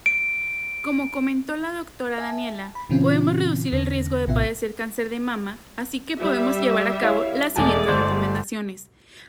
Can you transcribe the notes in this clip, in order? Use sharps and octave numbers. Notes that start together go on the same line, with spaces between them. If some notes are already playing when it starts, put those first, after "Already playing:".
D7
E5 G#5 A5
B5
A#2 C#3 E3 C4 C#4 F4
E2 D3 A#6
A#1 A2 C3 B3 F4 E5
G3 E5
E4 C#5 F5
E1 G#3 A3 D5 G#5 A5
G1 C5 G6